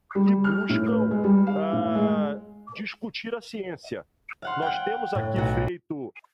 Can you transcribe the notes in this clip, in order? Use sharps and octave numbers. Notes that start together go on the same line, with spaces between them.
G3
F6
A2
B4
G#3
G3
F5
A2
G#3
F5 F#5 C6
F#5 G5
A2
B1 F#4